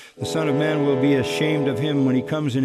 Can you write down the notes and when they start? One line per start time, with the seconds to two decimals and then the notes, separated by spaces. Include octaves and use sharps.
0.19 D3 E3 B3 G#4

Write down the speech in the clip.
the Son of Man will be ashamed of him when he comes in